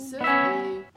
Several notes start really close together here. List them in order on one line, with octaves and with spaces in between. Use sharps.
B3 E5 C#4